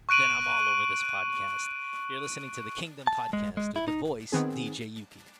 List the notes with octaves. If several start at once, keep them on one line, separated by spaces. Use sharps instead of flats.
C#6 F#6 D7 D#7 F#7
A5
G#3
G#3
E4
D#4
D#3 B3 C4 G#4